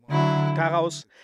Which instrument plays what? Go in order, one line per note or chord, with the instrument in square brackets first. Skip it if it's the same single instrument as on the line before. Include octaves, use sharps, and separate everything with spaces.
[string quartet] D3 F#3 [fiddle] E4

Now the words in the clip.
Daraus